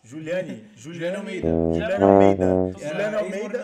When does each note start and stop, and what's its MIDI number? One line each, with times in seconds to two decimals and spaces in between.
1.43 1.79 40
1.99 2.30 43
2.38 2.69 42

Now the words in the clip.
Juliane. Juliane Almeida. Juliane Almeida. Ex-morena Almeida.